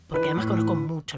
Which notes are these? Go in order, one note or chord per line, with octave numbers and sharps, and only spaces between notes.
E3 B4
A2
E3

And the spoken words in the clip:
porque además conozco mucho